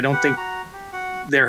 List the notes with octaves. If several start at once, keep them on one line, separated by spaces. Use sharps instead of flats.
G4 B4 F#5
F#4 A#5
G4
F#4 F#5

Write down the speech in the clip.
don't think there